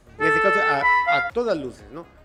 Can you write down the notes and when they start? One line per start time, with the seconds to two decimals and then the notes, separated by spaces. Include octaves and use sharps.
0.20 A4
0.83 B5
1.07 F5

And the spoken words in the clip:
En ese caso, a, a, todas luces, ¿no?